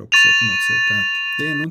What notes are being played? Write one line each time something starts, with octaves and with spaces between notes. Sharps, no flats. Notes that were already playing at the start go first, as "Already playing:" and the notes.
C#6 A6 D#7 F7